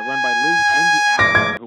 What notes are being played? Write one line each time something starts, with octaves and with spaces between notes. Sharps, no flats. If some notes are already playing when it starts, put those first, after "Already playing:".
Already playing: G#5
D6 A#6
G#6